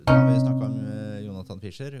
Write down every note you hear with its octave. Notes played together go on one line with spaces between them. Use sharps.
C3 C#4 D#4